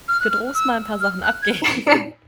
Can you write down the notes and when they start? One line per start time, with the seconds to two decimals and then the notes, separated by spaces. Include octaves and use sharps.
0.08 F6
0.20 F#6
0.31 F6
0.55 E6
1.01 F6
1.24 F#6
1.42 G#6